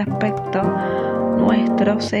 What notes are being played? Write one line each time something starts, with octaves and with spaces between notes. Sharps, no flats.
G2 G3 G4
G4
F4
C3 D#3 G3 D#4
C4
A#3
A#2 G3
A#3
C4
G#2 D#3 G3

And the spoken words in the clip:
aspecto nuestro se